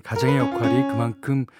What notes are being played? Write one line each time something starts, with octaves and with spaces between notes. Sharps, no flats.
A#4
B4
C#4
F4
C#4